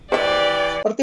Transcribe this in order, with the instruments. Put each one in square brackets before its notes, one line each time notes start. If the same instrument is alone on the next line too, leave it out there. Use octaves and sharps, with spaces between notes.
[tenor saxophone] E3 [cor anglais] G4 [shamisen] C5 E5 [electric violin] D5